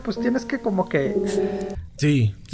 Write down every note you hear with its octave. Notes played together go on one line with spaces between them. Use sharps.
A#3
G#3
G3
F#3
G3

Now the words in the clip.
pues tienes que como que Sí,